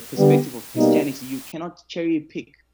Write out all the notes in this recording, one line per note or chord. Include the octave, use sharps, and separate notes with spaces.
D3 G3 B3
B2 G3 A#3 D#4